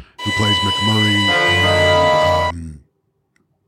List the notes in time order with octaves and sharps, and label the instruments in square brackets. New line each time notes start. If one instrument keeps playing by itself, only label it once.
[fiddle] B5
[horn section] D3 F3
D3 D#3 A#3